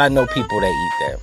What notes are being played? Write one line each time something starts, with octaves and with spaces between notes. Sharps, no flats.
B4
D#5
A4
A#5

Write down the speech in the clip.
I know people that eat that,